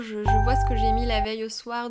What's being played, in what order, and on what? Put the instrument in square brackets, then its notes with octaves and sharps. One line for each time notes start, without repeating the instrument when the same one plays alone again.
[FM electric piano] G1 G5